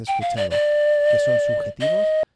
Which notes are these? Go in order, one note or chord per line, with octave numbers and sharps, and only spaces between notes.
G5
F5
D5
D5
D#5